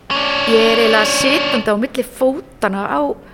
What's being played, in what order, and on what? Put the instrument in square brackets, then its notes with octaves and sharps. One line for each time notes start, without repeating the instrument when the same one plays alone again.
[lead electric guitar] C#4 D4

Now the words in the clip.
ég er eiginlega sitandi á milli fótana á